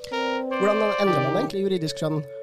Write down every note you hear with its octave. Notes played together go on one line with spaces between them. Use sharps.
C4 A#4
C5 D5
D#3 G4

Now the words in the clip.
Hvordan endrer man egentlig juridisk kjønn?